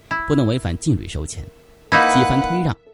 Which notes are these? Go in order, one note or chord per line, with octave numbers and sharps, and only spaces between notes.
E4
A#3 D#4 E4 B4 F#5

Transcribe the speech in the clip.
不能违反纪律收钱。几番推让，